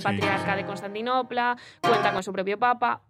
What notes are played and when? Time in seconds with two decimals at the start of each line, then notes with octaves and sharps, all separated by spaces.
0.21 C3 F3 G#3 D#4
1.84 C3 F3 G#3 F4
1.93 F#4
2.03 F4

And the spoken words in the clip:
Sí, sí, patriarca sí. de Constantinopla, cuenta con su propio papa.